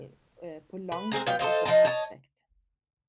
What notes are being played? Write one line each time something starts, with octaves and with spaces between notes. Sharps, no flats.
B4
G#3 C4 G#4 A#4
B3 F4 G5
A4 C5 D#5 F5
F3 D#4 D#5 A5
C#5 D#5 A5